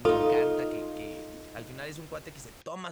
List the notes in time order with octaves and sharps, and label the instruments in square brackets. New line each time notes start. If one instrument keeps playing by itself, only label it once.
[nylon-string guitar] D#4 F4 [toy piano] A4